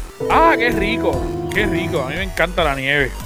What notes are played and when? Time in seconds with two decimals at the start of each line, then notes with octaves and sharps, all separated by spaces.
0.20 C3 A4 B4
0.43 E4 F#4
0.66 E2 E4 F#4
0.90 E4
1.13 G#1 F4
1.59 G#1 E4 F#4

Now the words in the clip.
Ah, qué rico, qué rico. A mí me encanta la nieve.